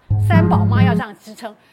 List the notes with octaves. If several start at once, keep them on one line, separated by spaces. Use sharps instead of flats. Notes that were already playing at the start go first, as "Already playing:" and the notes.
G#2
F3 G#3
G#2
F3 G#3